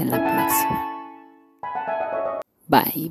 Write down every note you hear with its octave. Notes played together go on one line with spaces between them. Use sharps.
C#4 E4 A4 E5 G#5
F#5 A5
G#5 B5
A5 C#6
G#5 B5
F#5 A5
E5 G#5
D#5 F#5
F#4 A4 C#5 E5
D#5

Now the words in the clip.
en la próxima. Bye,